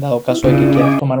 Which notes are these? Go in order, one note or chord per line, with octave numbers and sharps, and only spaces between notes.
E4
C#3 D4 E4 F4
D#5 G#5 D6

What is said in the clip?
dado caso de que quieras tomar